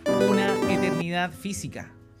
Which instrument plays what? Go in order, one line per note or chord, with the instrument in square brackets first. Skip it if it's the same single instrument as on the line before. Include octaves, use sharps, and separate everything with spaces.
[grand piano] B2 G3 D4 [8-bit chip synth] D5
[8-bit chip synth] B4
A4
A4
[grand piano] B2 G3 D4 [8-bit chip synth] G4